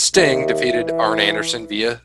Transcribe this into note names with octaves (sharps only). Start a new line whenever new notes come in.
D#2 E5
E3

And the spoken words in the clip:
Sting defeated Arn Anderson via